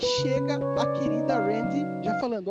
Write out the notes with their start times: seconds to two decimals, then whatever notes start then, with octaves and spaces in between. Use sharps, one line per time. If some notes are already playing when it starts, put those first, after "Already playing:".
0.03 B4
0.18 C#3
0.36 C#4
0.61 C#5
0.76 D5
1.06 D#4
1.29 F5
1.64 F#3
2.06 F5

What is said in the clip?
chega a querida Randy já falando: